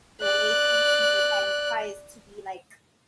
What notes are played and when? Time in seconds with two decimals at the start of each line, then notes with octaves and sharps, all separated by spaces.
0.22 D5 F#6